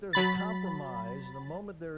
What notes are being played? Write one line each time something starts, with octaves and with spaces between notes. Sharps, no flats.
F#3 B5 A6